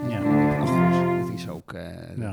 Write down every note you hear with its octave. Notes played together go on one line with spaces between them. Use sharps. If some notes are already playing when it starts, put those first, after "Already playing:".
Already playing: D4
D2 D3
F2 C3 F3 F4